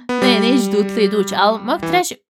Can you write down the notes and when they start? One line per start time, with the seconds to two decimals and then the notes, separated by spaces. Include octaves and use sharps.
0.09 B3
0.22 G3
1.83 E3